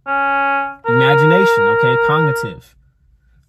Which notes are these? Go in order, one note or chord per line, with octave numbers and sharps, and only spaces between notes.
C#4
A#4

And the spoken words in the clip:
Imagination, okay, cognitive